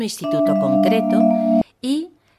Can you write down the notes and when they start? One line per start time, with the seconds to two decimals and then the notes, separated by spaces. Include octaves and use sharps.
0.24 D4 E5
0.39 E5
0.46 G3 F5
0.56 E5
0.67 D4
0.72 F5
0.87 A#3 F5
1.10 A#3
1.20 E5
1.30 A#3